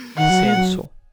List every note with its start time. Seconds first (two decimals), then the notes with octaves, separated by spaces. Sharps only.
0.18 D#3 F#5
0.30 F#3
0.43 G#3
0.56 F#3